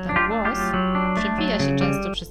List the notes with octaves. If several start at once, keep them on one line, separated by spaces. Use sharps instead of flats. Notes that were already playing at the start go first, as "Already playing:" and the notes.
Already playing: F#3
D4
F4 G4
A3
F4 G4
F#3
F#3
D4
A3
F#3
C#3
G3